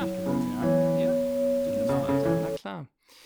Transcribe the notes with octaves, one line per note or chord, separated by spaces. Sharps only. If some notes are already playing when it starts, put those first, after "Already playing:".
Already playing: F#3 E4 C#5
C#3 B3
E3 C#5
B3
C#5
C#4
C#3
C#3 A4
E3